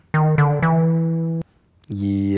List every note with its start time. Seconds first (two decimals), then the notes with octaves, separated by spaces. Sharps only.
0.14 D#3
0.38 D3
0.62 E3